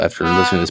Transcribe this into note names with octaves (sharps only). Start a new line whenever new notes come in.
B3